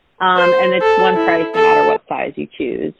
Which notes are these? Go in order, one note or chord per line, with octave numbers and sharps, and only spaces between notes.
C5
A4
E4
A4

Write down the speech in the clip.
Um, and it's one price no matter what size you choose.